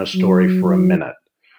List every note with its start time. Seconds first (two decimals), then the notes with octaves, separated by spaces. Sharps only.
0.14 F#3
0.65 F#3